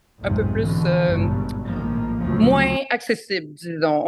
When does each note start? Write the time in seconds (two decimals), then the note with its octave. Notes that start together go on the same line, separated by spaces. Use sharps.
0.19 B1 F2 G#2 C3
0.58 B2 D3 E3
1.05 G#1 C#2 G2 B2
1.67 A#1 A2 D#3 F3 A#3
2.19 D2 A#2 C#3 F3 F#3 C4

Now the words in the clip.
un peu plus moins accessible, disons.